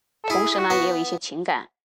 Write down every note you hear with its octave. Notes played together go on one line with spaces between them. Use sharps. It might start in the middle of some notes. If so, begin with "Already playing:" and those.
A4
E4 G#4
G#4
F#4
B3